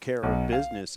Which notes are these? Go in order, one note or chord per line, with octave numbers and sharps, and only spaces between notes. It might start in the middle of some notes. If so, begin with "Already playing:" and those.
B1
F5